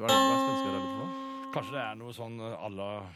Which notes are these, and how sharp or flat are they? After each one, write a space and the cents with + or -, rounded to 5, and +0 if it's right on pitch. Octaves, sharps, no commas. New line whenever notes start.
C4 +40 A5 +0